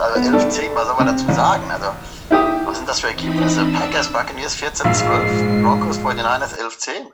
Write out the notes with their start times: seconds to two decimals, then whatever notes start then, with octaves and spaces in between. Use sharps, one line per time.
0.15 B3
0.33 G3 A3 D4 A4
0.99 C3
1.28 A1
2.31 E4 G4 D#6
3.11 E3 C4 D#4 B5 D#6
3.52 D4 E6
4.84 A#1 G#2 G#3 F5 E6 C7